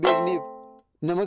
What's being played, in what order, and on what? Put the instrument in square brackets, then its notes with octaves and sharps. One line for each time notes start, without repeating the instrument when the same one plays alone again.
[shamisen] A3 C4 E5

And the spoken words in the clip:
beekneef nama